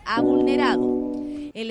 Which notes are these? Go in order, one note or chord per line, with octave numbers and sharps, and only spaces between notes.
B2 D4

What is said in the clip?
ha vulnerado. Él